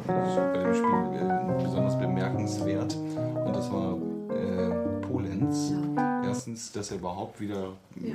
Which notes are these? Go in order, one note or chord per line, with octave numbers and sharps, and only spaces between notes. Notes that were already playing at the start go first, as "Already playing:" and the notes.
F#3
C#4
A#3
B5
F#3 A#5
F#3
F#5
C3 C5
C3 D#5
F#3
G#2
D#3 D5
D#3
B2 D#5
D#5
B3 C#5
D5
E3 C#5
G#3
A#3 C5
C5
A#3 C#5
D5
G2
G2
D3
D3
B3 G5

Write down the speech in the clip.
bei dem Spiel äh, besonders bemerkenswert. Und das war äh, Polenz. Ja. Erstens, dass er überhaupt wieder Ja.